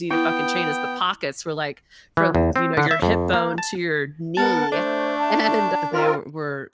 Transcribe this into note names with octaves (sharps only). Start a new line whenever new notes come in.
B3 E4 G5
E3
E2
C4
D3
E5
F2
A#3
A5
B3 A#4 F#5 A5
A3 D4 C5
A5
C4 F4 A#4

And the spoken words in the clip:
you need a fucking chain is the pockets were like from, you know, your hip bone to your knee. And they were